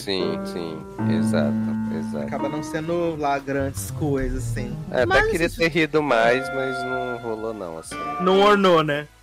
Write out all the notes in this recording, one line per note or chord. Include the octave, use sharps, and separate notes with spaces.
G3
A2
D#4
F#2
G2
C3
D3
D1
A#2
G#3
D#3
F#3
G2
D#1
B3 C4 F5
D4 G4 A4 D5
C#4 A4 A#4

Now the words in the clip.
sim, sim, exato, exato. Acaba não sendo lá grandes coisas, assim. É, até Mas, queria assim, ter rido mais, mas não rolou, não, assim. Não ornou, né?